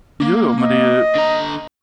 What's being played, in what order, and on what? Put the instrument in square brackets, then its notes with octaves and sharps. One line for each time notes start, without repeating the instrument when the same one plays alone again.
[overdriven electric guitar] A#3
[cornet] D#5
[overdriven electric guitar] D3 A#5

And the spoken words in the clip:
Jo, jo, men det är ju...